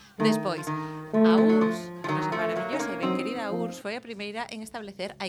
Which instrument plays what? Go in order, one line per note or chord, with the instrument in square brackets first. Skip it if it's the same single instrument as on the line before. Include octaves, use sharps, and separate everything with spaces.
[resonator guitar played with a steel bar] D#3 [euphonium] A3
[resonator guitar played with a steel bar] F3
D#3
[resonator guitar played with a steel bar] F3 [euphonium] A3
[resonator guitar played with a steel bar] F#3
F3
F#3
F3
F3
D#3 F#3
F3 A3
F#3 A#3
D#4
A#3 C#4
[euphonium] F#3 [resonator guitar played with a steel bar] C4 D#4
[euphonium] F3